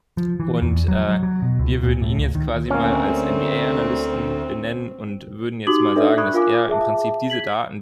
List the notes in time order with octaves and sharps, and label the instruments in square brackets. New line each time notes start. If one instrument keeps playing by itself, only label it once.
[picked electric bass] F3
E3
E2
F#3
F#3
F#3
B2
C#2
A#2
A2
C#2
D#3
[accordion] D2 [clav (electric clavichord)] A#3 C#4 [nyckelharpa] C4
[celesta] D#4 F#4 G4 D6 D#6 F#7
D4 D#4 A4 B4 D5 E5
B5 C#6 D#6 F#6 G#6
F4 A#4 F5 G#5 D6
G#4 E5 A5
G#6 B6 F#7